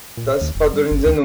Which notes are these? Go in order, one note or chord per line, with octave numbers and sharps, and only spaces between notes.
A#2
D#2
F1
G2
G1
D2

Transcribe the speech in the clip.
Tá se padronizando